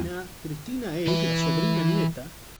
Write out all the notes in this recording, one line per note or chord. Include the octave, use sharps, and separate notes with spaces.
E3 B4